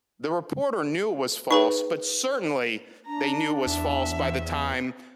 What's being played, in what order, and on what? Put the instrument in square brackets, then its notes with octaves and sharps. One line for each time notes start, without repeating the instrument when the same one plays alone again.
[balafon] D#4 [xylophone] G#4 B4 C#6
[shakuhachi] D4 [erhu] A#5
[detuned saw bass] E2 [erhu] E5